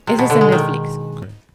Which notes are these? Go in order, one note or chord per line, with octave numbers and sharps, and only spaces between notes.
C3
B2
D3
G#3
D#3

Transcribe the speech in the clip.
Ese es en Netflix. Ok.